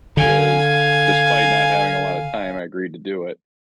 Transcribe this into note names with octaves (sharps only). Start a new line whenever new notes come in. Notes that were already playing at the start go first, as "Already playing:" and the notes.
D3 F5 G#5